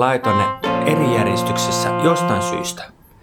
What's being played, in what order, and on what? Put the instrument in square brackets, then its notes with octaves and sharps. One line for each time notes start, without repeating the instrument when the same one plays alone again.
[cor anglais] C4
[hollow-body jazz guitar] A#2 C#4 A4 [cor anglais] F3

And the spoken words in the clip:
laitoin ne eri järjestyksessä jostain syystä.